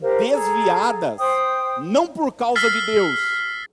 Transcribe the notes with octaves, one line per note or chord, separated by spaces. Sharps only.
G4 A#4 C5 F5
G#4 A4 A#5
C5 G5 D#6
E6 F6 A6 B6 C7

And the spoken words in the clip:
desviadas, não por causa de Deus,